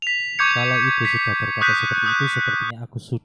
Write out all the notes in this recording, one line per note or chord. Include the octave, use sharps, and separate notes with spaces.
B6 F7
C#6 D6 G6 G#6 C#7
B6
C#6 D#6 F#6 G6 B6
D#6 F#6 G6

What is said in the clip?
Kalau ibu sudah berkata seperti itu, sepertinya aku